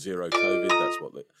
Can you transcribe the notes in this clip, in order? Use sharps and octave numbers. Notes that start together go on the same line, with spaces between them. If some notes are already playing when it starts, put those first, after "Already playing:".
F4 A4 D5 D#5 D6
A#5 D#6